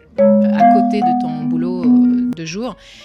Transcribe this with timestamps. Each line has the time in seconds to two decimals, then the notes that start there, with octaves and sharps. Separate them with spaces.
0.18 G#3 C#5
0.60 B3 F5
1.01 B3 F#5
1.42 B3
1.83 B3